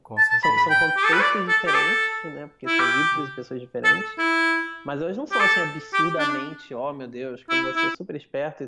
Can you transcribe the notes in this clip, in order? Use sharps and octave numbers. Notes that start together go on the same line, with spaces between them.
A5
A5
B5
B5
G5
G4
A4
B4
D5
A4
G4
A4
E4
G4
A4
E4
G4
A4
G4
D4
E4
E4